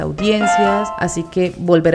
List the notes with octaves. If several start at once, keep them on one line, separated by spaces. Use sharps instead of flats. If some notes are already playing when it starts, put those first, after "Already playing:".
D#5
F5 A5
E5 C6